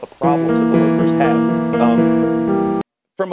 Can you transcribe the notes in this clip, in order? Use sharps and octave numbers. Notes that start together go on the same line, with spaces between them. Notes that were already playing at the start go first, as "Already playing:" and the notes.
E3
A#3
E3
E3
A#3
E3
A#3
E3
A#3
G3